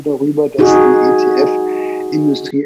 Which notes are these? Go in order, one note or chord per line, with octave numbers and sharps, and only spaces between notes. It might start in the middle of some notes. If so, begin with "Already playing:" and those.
D#4 F#4 G#4